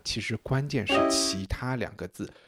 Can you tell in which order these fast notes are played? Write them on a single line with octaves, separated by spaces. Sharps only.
C#4 G4 D#5 E4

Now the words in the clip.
其实关键是“其他”两个字，